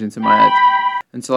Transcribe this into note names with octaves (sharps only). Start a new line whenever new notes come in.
G5 B5